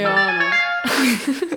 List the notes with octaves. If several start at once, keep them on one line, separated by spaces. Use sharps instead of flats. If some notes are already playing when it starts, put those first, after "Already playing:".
A4
D5
G#5
C#5
F5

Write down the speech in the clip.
Jo, no.